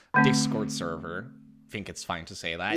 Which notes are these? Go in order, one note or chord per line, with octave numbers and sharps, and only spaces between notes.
D3 A3 C4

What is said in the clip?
Discord server. Think it's fine to say that.